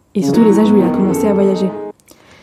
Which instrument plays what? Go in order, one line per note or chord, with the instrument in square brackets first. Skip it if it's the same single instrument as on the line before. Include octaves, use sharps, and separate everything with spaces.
[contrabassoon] C#3
[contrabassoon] D#3 [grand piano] F#3
[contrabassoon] A2 [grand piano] F#3
[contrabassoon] G#2 [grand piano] B3
[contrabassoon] A2 [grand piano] D#3
[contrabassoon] F#2 [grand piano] G#3
[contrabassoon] E2
[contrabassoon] F#2 [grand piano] A4
[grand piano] G#3
G#3
D#4
G#3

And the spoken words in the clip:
et surtout les âges où il a commencé à voyager.